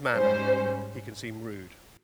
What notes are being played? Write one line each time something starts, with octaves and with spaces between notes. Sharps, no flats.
G#2 G3 C#4 C5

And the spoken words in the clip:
manner. He can seem rude.